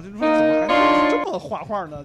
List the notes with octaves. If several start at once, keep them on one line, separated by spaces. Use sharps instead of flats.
A#3 D#4
D4 D#4 F4 C#5 D5 C6